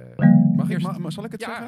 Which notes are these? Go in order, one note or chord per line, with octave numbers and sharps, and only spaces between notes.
D3 D#3 F3 G3 A#3